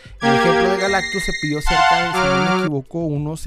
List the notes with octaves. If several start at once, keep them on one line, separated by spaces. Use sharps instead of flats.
A#3 G4 G#6
A#6 C7
F5 F#5 A5 C6
F#3 D6 F6